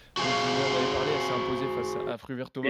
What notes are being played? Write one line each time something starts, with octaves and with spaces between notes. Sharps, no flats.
F#4 G#4 A#4 C5 F5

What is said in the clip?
Donc vous en avez parlé, elle s'est imposée face à Fruvertova.